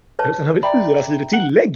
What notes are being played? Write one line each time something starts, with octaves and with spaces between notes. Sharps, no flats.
B4 C#5 A5
D5 E5 G5 A#5 B5
F#5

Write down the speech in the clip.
sen har vi fyra sidor tillägg.